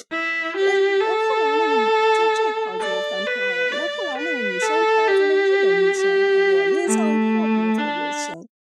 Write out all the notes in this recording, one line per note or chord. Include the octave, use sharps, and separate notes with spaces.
E4
G4
A4
D5
B4
D5
B4
A4
G4
G4
A3
D4